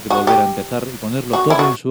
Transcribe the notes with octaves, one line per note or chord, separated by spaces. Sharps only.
F#4
G4
F#4
E4
F#4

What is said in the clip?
que volver a empezar y ponerlo todo en su